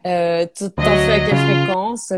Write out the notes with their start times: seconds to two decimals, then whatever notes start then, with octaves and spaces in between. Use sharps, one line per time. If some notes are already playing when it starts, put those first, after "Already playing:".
0.78 D2 F#3 D#5
1.31 C#3 F4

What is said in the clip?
Euh, t'en fais à quelle fréquence?